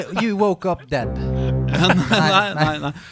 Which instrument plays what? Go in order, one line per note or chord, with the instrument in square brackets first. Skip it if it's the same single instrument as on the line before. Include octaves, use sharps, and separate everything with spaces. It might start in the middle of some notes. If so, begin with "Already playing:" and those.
[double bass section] C2 C3